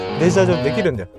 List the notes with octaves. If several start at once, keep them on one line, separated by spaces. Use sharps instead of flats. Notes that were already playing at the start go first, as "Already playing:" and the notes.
Already playing: F#4 A#4
G#3
A#2
A#2
B3 B4 D#5
A#2